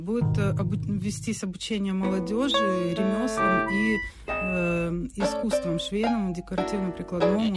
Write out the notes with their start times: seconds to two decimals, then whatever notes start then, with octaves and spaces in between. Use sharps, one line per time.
0.21 G#2 B2 D#3
2.03 A2 B3
2.54 C#5
2.97 A3
3.37 C#2 A2 G4 D6
3.68 B5
4.28 A#1 G#4 D#5 G5 E7
5.20 A3 C#4 D4 A4 D5
5.51 C4 D5
6.04 F5 G5 G#5
6.58 A#3 D4 E4 F#4
7.20 F#3 E4 G#4 B4 D5